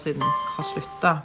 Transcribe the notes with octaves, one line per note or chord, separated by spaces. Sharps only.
D5 C6
G4